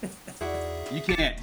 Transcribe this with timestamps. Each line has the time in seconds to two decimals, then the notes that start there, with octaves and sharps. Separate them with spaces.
0.41 E2 E4 F#4 G#4 D5 E5
1.09 E1 D6 A6 C#7 E7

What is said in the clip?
You can't.